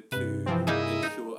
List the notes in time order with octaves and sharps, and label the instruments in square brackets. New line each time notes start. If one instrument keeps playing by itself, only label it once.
[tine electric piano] G2 C3 [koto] B4
[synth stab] E3 F3 C4
[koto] G3 A#3 D#4 [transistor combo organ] E4 D#5 [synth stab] G#4
[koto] D#4